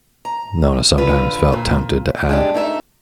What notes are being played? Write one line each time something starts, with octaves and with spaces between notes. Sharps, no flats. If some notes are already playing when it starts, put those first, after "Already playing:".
A#5
D3 F4 B4
F2 A#2
G#3 D4 G4
A3 D#4 A4 E5